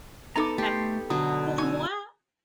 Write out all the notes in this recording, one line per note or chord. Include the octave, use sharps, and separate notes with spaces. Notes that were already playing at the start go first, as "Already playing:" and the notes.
B3 D#4 A4 A#5 D6
A3 G4 C6
B2 D3 F#3 D#6
D#4 G#5 C#6 E6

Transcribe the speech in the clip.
Fait pour moi,